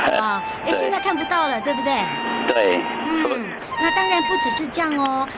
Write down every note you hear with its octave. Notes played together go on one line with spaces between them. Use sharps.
A5
G5
A5
A5
G5
A5
G5
G5
C6
A#5
C6
A#5